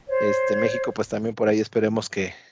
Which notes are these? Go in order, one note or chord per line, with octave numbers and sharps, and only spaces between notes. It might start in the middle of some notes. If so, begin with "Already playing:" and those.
C5 C#5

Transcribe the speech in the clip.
Este, México, pues también por ahí esperemos que,